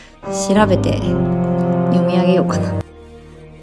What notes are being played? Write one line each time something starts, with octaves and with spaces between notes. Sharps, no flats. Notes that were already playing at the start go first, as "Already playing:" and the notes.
G3
G#1 G2
C3 F3 F#3
G2 D#3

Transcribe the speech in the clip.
調べて読み上げようかな。